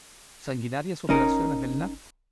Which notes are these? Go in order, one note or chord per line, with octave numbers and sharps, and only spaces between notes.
F#1 C#4 D#4 A#4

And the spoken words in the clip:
sanguinarias operaciones del narco